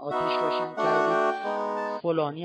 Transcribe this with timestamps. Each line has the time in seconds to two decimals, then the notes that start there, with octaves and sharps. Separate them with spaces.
0.11 B3 D#4 F#4 E5
0.77 A3 D4 F#4 F#5
0.85 G5
0.94 F#5
1.10 G5
1.43 G#3 B3 D#4
1.76 A5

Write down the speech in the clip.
آتیش روشن کردیم. فلانی